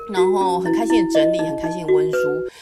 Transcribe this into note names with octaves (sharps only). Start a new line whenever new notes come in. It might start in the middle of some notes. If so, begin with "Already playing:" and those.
Already playing: A#4
F#4
C#4
E4
E4
D#5
D#4
D#4
F#4
B4